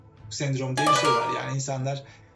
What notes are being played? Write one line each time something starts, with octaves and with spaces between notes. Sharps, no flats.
G#5
D5
B4
A#4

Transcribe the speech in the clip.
sendromu diye bir şey var. Yani insanlar